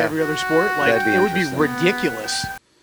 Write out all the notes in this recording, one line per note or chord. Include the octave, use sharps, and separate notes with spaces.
F#4
G5
B3
G5